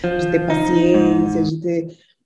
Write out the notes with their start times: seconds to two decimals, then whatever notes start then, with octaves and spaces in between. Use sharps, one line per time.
0.04 F3
0.50 D#4
0.94 G#2